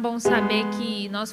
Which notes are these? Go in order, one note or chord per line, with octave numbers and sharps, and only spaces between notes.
G#3 B3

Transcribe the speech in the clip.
bom saber que nós